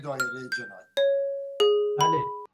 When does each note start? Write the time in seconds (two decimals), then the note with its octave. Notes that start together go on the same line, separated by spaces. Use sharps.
0.20 F6
0.52 G6
0.97 C#5
1.60 G#4
2.01 B5